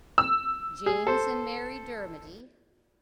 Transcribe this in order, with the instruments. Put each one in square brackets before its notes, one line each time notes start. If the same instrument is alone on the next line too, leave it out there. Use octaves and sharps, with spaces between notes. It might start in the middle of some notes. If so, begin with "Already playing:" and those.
[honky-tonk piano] E6
[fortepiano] G#4
A4 C5